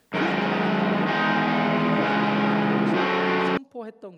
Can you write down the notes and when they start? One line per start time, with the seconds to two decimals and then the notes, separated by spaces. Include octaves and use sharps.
0.14 F#2 D#3 G#3
1.06 E2 D#3 G#3 D#4 G#4
2.00 C#3 E3 G#3 D#4
2.94 F#3 C#4 F#4 A4 C5